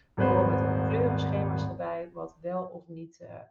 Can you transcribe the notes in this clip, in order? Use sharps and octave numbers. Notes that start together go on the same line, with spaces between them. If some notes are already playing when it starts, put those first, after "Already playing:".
D#1 G#1 B4 C5